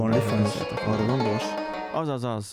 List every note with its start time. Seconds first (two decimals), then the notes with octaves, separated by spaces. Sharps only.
0.12 A#3 D5
0.29 E3 C#5
0.45 C#4 C#5
0.61 E3 C#5
0.77 G#3 C5
0.93 C#4
0.99 A#4
1.09 C#4
1.20 A4
1.25 G#3
1.41 D#4
1.58 D#4
1.74 F#3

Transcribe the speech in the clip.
OnlyFans, arra gondolsz? Az, az, az.